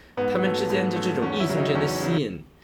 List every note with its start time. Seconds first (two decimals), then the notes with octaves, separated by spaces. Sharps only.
0.17 G#2 B3
0.43 F#3 A3
0.70 G#2
0.96 F#3 A3
1.22 E2 C#4
1.40 E4
1.49 C#3 F#3
1.58 D#4
1.75 E2 C#4
2.02 C#3 F#3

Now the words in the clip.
他们之间的这种异性之间的吸引，